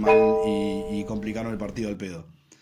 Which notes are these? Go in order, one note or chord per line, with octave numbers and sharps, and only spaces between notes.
A4 D#5 G5 B5 D#7